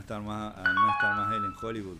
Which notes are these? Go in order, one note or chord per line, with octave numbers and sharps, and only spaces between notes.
F#6
C#6
G#5
F#6
E6